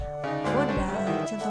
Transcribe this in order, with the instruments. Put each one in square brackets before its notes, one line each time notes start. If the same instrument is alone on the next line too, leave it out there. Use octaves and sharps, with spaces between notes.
[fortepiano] C#3 D#4
D2 G#2
C#4 D4 C5
G2 G4
D#3 E3 G3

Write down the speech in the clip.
modal. Contoh